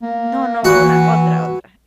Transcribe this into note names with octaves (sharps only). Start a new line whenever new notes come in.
A#3
E3 F#4